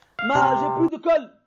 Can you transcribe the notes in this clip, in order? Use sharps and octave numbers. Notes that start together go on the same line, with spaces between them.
F5
C3